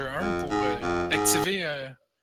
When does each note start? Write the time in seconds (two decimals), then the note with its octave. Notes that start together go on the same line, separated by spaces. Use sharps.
0.20 F2
0.50 G#2
0.82 F2
1.12 G#2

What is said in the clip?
1 pour activer